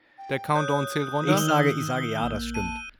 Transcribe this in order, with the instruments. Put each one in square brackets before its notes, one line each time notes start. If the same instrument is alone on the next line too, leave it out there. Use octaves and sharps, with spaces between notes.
[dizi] G5
[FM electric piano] C#5 [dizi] D#6 [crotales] F#6 G6
[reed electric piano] D#3 [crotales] E6 G7
[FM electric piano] A#1 A#3
[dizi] A5 [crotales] D#7